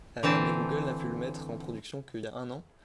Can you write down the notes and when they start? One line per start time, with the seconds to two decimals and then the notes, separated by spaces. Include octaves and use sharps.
0.23 D3 E3 C4 A5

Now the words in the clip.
euh, mais Google n'a pu le mettre en production qu'il y a un an.